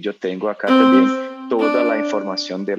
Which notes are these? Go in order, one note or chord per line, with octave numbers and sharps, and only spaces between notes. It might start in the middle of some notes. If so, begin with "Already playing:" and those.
C4
D4